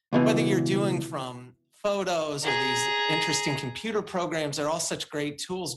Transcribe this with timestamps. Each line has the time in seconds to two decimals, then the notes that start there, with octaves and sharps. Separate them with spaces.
0.13 C#2 B2 E3
2.44 G#4 A#5